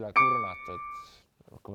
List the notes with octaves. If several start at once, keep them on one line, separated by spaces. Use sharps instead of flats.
D6 C#7 D7